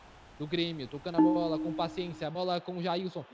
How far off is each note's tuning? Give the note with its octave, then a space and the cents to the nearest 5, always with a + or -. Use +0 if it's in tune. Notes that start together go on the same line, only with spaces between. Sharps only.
D#4 +5